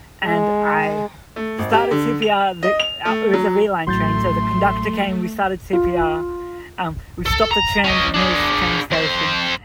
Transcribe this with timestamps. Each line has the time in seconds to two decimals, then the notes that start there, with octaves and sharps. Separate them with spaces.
0.25 G#3
1.36 A3
1.59 G#1
1.73 G4
1.91 D3
2.22 F7
2.63 D#5
2.80 F7
3.05 A3
3.34 F#3
3.87 A1 F#3 A3 C6 G6 A6
5.73 F4
7.26 A4
7.51 A#5
7.84 C#4 D#5
8.14 D4 G#4
8.91 F2 C5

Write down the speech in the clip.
and I started CPR. The, uh, it was a V/Line train, so the conductor came. We started CPR. Um, we stopped the train the nearest train station.